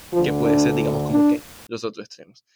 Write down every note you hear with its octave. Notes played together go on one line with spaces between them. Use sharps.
D2 D3 F3
D4
D4